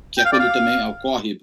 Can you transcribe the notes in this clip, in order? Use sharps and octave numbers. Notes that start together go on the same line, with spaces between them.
G5
F5
D5
F5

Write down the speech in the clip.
que é quando também ocorre